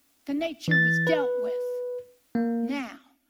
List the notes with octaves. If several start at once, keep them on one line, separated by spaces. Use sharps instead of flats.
E3 A6
B4
A#3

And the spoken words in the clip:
the nature was dealt with. Now,